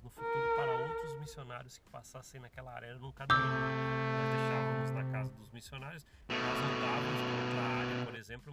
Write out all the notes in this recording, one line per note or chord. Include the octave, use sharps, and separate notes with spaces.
A#4
C3 A3 D6 E6 G6
B2 A3